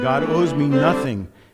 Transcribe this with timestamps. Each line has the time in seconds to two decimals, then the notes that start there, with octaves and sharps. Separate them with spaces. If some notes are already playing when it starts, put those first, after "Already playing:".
Already playing: B3 B4
0.14 E3 A3 D4
0.71 D3 G3 C4 D4 C5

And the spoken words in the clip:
God owes me nothing,